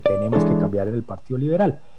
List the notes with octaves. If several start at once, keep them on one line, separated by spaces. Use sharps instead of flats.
D5
E3 G#3 D4 E4 A4 C#5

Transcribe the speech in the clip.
tenemos que cambiar en el Partido Liberal.